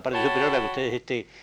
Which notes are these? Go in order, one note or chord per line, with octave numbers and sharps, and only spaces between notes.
F#4 C#5 G5 A5 B5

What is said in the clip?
parte superior vean ustedes este